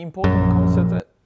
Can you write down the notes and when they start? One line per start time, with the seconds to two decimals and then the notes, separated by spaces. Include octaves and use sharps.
0.24 A#1 F#2